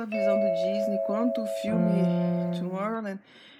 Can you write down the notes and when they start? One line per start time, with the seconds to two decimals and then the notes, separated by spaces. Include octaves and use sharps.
0.12 C#5 E5
1.68 F3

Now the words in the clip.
a visão do Disney, quanto o filme Tomorrowland